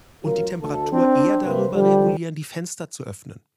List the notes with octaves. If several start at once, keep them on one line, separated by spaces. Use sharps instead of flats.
A1 F#3 F4 A#4
D2 A4
C4 D4
G2 C3 A#3 B4 C5
D3 F3 G3